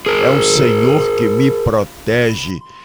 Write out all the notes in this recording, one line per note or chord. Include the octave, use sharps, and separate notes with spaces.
G#4 A#4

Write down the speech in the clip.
É o Senhor que me protege